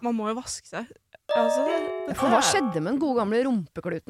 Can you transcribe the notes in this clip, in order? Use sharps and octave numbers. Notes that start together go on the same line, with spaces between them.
D5 D#5 A#5
F#4 G#4 E5
C5 G5 G#5 C#6 D6 E6